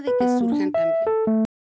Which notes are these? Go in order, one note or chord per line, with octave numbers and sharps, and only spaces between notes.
B4
B3
A#3
D4
E5
A4
A3